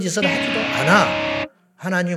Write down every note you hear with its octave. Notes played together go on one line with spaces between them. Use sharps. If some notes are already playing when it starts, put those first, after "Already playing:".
C#4 D#4